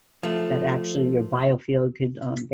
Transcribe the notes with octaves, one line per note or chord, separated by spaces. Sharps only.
F3 A3